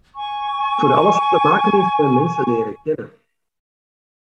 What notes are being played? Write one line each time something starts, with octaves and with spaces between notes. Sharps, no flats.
G#5 C#6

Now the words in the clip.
Voor alles wat te maken heeft met mensen leren kennen.